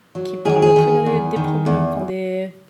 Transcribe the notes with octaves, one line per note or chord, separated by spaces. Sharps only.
F#3
D#3 G#4
G#4
D#3
E2
D#3
E2